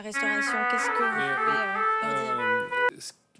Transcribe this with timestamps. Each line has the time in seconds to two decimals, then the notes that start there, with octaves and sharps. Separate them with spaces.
0.14 C#4
0.25 C#4
0.36 C#4
0.47 B3
0.78 C#4
0.85 B4
0.89 A4
1.01 G4
1.11 F#4
1.26 G4
1.37 A4
1.48 G4
1.75 A4
2.39 B4
2.71 B4